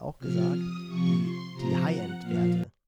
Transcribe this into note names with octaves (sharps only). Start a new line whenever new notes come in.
C3 F3 F6
D#6
C3 F3 C#6
C6
C3 F3 A#5
F#5
A#2 F3 F5